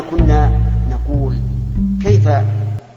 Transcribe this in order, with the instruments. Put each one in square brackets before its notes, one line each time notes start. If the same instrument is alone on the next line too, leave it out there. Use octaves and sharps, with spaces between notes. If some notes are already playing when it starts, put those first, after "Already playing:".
[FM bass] A#1 [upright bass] A2 F3
[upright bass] G2 B2
G3 G#3
G#2 C3